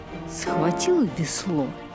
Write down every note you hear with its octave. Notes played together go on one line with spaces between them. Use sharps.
E3
G#3 C#4 F4 A4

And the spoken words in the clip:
Схватил весло